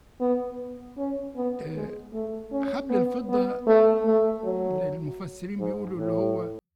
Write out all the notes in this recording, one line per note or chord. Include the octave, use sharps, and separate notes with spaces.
B3
C#4
B3
G#3
A3
C#4
B3
B3
A3
A3
F#3
G#2
A2